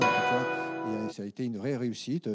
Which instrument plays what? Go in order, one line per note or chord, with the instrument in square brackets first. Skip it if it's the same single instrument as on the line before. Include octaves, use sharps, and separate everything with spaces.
[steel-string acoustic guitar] C#3 E3 G3 B3 F#4 [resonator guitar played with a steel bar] B4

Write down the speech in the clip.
En tout cas, ça a été une vraie réussite.